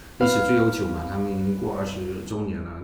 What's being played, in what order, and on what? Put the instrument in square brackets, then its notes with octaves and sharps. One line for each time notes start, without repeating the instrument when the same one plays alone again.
[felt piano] B4 [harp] F5 F6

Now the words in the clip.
历史最悠久嘛，他们已经过二十周年了。